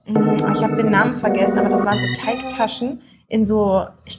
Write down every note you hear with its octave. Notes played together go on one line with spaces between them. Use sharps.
D3 D#3 G#3 B3 A4
G3 G#3 A#3 B3 F#4
B2 B5 A#6
C4 D#6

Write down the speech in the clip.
Mm, oh, Ich habe den Namen vergessen, aber das waren so Teigtaschen in so, ich